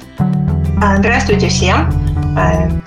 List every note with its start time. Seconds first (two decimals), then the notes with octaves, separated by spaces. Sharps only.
0.20 D3 F#3
0.48 E2
0.76 E1 G3
1.04 E1
1.32 C3 F#3
1.61 E2
1.87 F#1 D3
2.15 F#1 D3
2.43 D2 E3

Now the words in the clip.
А, здравствуйте всем. А,